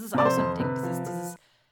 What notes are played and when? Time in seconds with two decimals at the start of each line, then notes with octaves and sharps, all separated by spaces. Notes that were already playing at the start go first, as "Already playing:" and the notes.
0.14 C3 D5
0.25 C5
0.37 F2
0.60 C3 B4
0.83 F3
1.06 F3